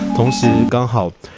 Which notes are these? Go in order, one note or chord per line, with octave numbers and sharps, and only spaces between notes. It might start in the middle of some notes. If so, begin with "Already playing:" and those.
Already playing: G3 A#3 C#4
G#5
G#5
G3 A#3 C#4 G#5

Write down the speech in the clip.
同时刚好